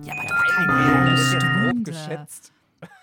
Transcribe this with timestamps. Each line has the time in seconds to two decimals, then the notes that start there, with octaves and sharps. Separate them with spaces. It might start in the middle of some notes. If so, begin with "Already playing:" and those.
Already playing: D3
0.12 D#7
0.31 F6
0.51 A6
0.69 C3 D#6
0.79 D3
0.88 C3 A#6
1.06 F7
1.25 A#6
1.44 A#6